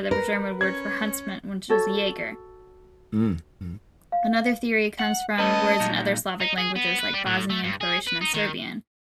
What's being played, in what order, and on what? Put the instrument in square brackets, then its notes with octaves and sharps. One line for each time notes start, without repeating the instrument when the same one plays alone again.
[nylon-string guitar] A#4 [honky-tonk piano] B4
[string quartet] C#4 [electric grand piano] G#6
[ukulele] F#4 A4 C#5
[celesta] F5
[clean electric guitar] F#5
[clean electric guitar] A3 C#4 B4 [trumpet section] D#5 A5
[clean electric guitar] A#2 F#3 D#4
[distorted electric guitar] D#4
G#4
B3
B4
G3
A2
A3
G2
G#4
B4
D#4
D#3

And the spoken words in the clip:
the German word for huntsman, which is Jäger. Mm. mm. Another theory comes from words in other Slavic languages like Bosnian, Croatian, and Serbian,